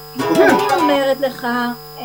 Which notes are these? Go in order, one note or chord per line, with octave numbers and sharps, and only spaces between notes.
C#3 E3 A#3 F#4
E4
C#3 G3 B3 D4
D4
C#4
G3 B3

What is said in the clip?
זה חוזר. אני אומרת לך,